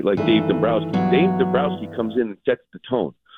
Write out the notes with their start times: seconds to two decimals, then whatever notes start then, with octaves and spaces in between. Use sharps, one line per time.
0.17 G2 D#3 E3 A3
0.93 G2 E3 F#3 B3